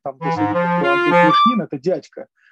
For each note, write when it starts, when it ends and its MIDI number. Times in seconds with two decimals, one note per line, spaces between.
0.21 0.32 52
0.35 0.51 44
0.53 0.79 53
0.82 1.09 65
1.10 1.25 53
1.30 1.47 86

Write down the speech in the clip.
Там был среди них был Андрей Клешнин, это дядька,